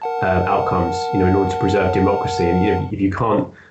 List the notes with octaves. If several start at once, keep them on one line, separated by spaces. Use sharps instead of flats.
A#4 F#5 A5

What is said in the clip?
uh, outcomes, you know, in order to preserve democracy, and you know, if you can't